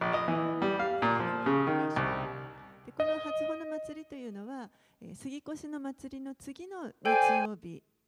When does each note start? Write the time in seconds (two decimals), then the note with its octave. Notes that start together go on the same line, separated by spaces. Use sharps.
0.01 A#1
0.14 D#5
0.28 E3
0.62 G3
0.79 F5
1.02 A#2
1.20 F3
1.46 C#3
1.67 D#3
1.96 C2
3.00 D#5
7.05 A4 C5 D5 G5 G#5 G6